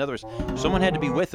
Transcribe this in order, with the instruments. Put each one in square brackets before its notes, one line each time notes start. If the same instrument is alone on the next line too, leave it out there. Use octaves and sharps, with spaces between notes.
[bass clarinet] A2
A#2
[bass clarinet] B2 [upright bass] D4
[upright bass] C4
[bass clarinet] C3 [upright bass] A#3
[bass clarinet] D3 [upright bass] C4
[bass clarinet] C#3 [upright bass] G3
[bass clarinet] D3
D#3
E3